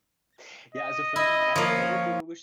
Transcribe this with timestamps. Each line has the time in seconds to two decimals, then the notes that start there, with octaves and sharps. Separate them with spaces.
0.75 D#5
1.16 E4 D#5
1.56 F3 A#3 C#5